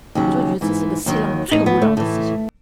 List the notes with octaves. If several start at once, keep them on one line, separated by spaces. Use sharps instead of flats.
D#2 C#3 F#3
G#2 E3
D#2 D#3 F#3
A2 E3 D#4
B3
A3
A2 E3 A3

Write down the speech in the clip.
我就觉得这是个世界上最无聊的事情。